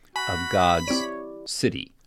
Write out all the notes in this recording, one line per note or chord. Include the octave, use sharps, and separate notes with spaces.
F#4 G#5 B5 B6
C4 E4 G4 C#5 D5 D7